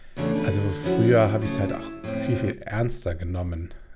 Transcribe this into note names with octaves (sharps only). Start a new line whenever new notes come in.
E2 C#3 A3 D4 G#4
D3 B4
F3 C#4 E4 F#4
C#3 A3
E4 E5
A2 C4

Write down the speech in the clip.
also früher habe ich es halt auch viel, viel ernster genommen.